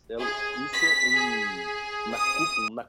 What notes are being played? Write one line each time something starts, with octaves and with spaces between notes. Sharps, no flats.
G#4
B6
G#4
D#6